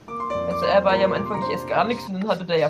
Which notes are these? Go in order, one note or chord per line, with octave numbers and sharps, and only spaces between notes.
A#3 D6
C6
D5 D6
F2
D6
C4 C5 C6
A#2 A#4 A#5
C3 D6
C6
A#5
D4 C5 C6